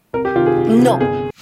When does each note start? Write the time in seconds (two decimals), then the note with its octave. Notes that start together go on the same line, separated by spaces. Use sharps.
0.13 C2 A#4
0.25 G4
0.35 C3 D#3 F4
0.46 G#4
0.57 C2
0.78 C3 D#3
1.00 G1 G#4